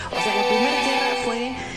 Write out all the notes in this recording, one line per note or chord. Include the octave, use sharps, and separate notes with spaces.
B3 G4 B4 G5 A5 C#7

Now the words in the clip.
O sea, la primera guerra fue